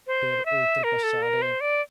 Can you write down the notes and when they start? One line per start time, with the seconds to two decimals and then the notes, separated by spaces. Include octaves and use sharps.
0.07 C5
0.45 E5
0.84 A#4
1.03 A4
1.22 A#4
1.42 C5
1.61 D5